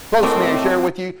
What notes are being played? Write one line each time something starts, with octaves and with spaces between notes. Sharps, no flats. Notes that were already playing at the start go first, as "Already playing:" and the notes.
A2 F#3 G#3 A3 C4 A#4 A5 D6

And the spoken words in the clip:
Folks, may I share with you?